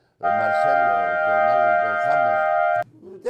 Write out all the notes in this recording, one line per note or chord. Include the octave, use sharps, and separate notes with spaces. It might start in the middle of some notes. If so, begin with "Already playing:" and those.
D#5 F5 G5